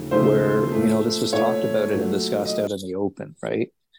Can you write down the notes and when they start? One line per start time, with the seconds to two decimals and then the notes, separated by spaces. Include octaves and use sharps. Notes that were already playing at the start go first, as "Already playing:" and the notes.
Already playing: D#2 C#3 F3 A3
0.11 D#2 C#3 F3 A3 C5
0.72 A#2 A3
1.33 A#2 A3 C#5
1.93 A#2 F#3 A3
2.46 D#5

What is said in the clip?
where you know this was talked about it and discussed out in the open, right?